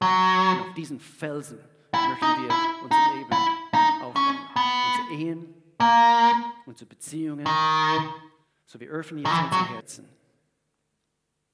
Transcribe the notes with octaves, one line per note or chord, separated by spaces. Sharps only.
F#3
E4
D#4
E4
D#4
E4
D#4
C#4
B3
A#3
D#3
D#3
E3
F#3